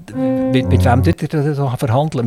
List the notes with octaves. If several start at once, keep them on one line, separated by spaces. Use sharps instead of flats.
C4
F#2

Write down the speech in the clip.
mit, mit wem tut ihr so verhandeln?